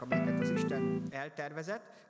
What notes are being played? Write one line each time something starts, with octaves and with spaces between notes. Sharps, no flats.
A2 E3 G3 B3 E5
D5
B4
A4
G4